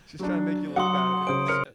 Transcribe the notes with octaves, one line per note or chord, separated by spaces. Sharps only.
F#3 D4
F#3 F#5 C6 D#6 C#7
C#3 C5 D#6 D7
A#4 F6 C#7